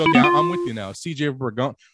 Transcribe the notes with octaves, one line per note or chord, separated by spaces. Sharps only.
E4
B3
F4